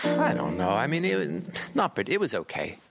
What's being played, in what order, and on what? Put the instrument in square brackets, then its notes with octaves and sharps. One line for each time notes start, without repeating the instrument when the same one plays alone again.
[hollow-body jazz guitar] F3 A#3 D4 D#4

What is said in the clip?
I don't know. I mean, it not, but it was okay.